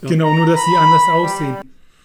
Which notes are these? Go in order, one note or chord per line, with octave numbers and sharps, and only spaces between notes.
A#5
B5
G3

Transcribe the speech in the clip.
Ja. Genau, nur dass sie anders aussehen.